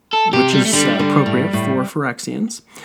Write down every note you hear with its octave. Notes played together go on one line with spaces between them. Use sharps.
A4
C3 G4
G3
A3
D3 G3
D3
A2
A2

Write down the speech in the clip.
which is uh, appropriate for Phyrexians.